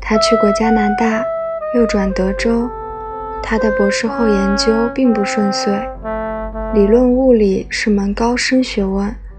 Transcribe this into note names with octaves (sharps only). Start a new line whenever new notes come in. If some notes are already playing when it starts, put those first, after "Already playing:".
E5
F#5
E5
D#5
C5
A4
C5
C#4
C4
A3
A3